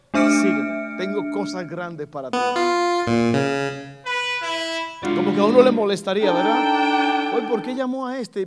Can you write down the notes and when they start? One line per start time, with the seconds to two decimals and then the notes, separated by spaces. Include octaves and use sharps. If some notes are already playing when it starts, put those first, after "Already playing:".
0.14 A3 D4 E5 F6 C#7 D7
2.33 B3
2.56 F4
3.07 A#2
3.34 C#3
4.05 B4
4.42 E4
5.03 G#3 D4 F4 F#4 D5
6.23 D4 D#4 A4 G5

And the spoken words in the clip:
sígueme, tengo cosas grandes para ti. Como que a uno le molestaría, ¿verdad? Hoy, ¿por qué llamó a este?